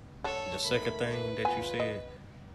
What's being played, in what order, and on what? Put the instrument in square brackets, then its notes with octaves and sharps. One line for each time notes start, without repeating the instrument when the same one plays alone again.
[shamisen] D3 D4 [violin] A4 C#5
[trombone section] D#3 A3 A#4 [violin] B5
[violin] B4
[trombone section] E2 F4 [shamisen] B3 G#5
[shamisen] D#5